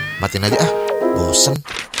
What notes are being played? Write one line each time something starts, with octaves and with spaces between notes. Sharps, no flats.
G#3 A#4 G5 G#5
C4 E4 F4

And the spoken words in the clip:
Matiin aja ah, bosen.